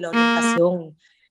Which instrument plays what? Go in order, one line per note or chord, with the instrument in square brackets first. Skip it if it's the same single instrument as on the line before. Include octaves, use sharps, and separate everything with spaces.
[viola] A#3